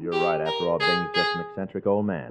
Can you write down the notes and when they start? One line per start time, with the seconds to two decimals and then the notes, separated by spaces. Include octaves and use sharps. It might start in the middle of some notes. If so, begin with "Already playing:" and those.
0.12 G4
0.46 A#4
0.80 G#4
1.14 G#4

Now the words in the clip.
You're right. After all, Bing's just an eccentric old man.